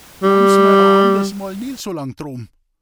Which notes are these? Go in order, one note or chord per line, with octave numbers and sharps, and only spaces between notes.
G3